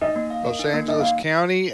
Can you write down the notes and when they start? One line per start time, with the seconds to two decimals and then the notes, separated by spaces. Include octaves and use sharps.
0.01 D#4 D#5
0.16 A#3
0.30 F5
0.45 A#4
0.59 D#4
0.74 A#3
0.88 D#4 D#5
1.00 A#3 F5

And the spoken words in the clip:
Los Angeles County.